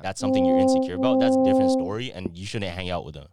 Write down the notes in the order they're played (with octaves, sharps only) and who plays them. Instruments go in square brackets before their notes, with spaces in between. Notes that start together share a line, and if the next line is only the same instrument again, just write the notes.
[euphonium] C4
C4